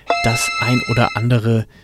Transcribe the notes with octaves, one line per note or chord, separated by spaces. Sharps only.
F5 E6 C7